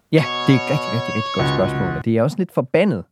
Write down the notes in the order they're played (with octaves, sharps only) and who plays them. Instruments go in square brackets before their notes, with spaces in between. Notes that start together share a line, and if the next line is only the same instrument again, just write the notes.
[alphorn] B2 [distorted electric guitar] C#5
[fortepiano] C#2 [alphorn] F#4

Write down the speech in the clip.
Ja, det er et rigtig, rigtig, rigtig godt spørgsmål, og det er også lidt forbandet